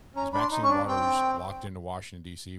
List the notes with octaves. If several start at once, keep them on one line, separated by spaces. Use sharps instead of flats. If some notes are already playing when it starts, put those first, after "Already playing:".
C#4 A#5
D4 B5
C6
D#4
C#4 C#6
D4
C4 G5